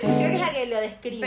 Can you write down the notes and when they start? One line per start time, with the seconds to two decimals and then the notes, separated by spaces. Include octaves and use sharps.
0.03 G#3
0.06 D3
0.09 B3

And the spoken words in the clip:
creo que es la que lo describe.